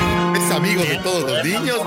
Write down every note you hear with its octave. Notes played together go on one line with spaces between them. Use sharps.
F3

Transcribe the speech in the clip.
Es amigo de todos los niños.